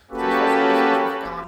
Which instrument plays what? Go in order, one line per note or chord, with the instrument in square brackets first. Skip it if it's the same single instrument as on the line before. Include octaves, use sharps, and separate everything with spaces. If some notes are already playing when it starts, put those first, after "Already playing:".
[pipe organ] A#3 C#4 F#4 G4 A4 B4